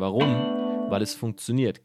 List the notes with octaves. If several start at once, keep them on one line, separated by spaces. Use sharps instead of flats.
A3 B3 D4 B5